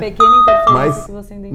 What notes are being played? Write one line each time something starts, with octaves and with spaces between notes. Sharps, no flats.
D#6
E5
D6